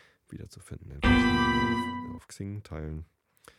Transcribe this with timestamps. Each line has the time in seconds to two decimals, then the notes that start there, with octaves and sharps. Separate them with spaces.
1.04 F#2 A#2 C#3 B3 G4 B5